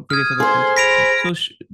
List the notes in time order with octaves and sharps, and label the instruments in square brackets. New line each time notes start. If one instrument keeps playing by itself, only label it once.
[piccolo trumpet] D#6 [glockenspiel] F6 G#6
[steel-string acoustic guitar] G#4 C5 [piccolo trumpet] C6
[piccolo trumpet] B5 [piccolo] A#6 [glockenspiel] B6 D7 F7